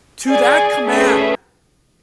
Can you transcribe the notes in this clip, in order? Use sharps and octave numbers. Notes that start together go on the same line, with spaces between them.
G#4 D5 G#5
A3 C#4 G#4 B4 E5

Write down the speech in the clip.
to that command